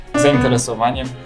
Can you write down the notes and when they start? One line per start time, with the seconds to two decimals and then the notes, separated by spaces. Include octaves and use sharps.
0.14 D4
0.33 B3